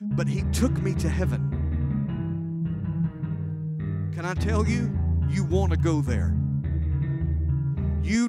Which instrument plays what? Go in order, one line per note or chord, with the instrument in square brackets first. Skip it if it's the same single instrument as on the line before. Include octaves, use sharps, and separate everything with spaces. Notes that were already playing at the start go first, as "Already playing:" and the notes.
Already playing: [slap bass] G#3
C#3
D#2 G3
E3
C#3
E3
D#2 G3
C#3
D#2 A#3
A#3
C#3
G#3
G2 E3
G2 D#3
E3
D#3
G2 D#3
G2
E2 E3
C#3 G3
E2
C#3
E2
C#3
E2 G#3
C#3
D#2 E3
D#3
C#3
E3
D#2
C#3
D#2 G3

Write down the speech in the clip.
but he took me to heaven. Can I tell you? You want to go there. You